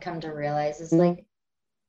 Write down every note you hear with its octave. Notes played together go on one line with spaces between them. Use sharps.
E3
F3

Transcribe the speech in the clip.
come to realize is like,